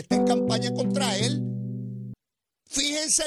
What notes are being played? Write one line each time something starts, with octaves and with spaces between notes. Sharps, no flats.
G3 B3
B2
G3
B2